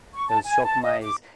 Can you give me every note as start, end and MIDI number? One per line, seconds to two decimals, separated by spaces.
0.14 0.27 85
0.28 0.38 81
0.44 0.64 80
0.64 0.79 81
0.83 0.97 75
1.02 1.14 86